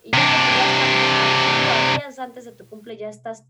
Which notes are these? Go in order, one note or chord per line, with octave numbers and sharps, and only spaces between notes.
C3 D4